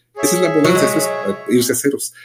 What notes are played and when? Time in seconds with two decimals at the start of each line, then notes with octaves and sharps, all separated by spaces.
0.16 G#4 C#5 E5
0.64 F#3
0.75 G#3 G#4 C#5 E5